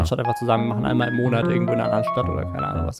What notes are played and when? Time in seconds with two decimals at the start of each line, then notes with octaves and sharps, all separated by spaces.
0.25 G#5
0.57 G#3
0.87 D#4
1.02 G#6
1.26 C3
1.43 F3
1.68 E5
1.85 D#5
2.07 C#6
2.23 F2
2.59 E6
2.75 E2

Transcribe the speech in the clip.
anstatt einfach zu sagen, wir machen einmal im Monat irgendwo in einer anderen Stadt oder keine Ahnung was.